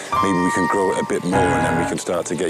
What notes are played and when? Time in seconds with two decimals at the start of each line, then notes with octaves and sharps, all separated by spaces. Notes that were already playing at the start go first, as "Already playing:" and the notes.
0.12 A#5 C6 D6
1.33 F#1 C2 G#5